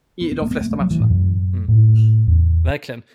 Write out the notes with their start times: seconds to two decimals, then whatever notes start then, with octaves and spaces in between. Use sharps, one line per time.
0.21 B3
0.32 B3
0.42 A3
0.51 B3
0.61 A3
0.71 A3
0.80 F#3
0.91 E3
1.00 A2
1.10 F#2
1.68 A2
2.27 E2